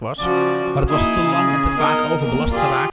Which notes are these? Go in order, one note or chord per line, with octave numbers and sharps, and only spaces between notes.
C#3 F3 F#4 D5
A#3 D#4 E4 G#4
C#3
B3 D#4 A#4
E2 A#3 A#4
F4 G4 G#4 D5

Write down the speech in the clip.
was. Maar het was te lang en te vaak overbelast geraakt